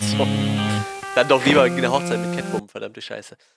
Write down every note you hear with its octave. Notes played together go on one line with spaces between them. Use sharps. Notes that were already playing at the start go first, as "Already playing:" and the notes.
Already playing: G#2
C#3
G4
G4
F3
F3
G3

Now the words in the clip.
So. Dann doch lieber eine Hochzeit mit Catwoman, verdammte Scheiße.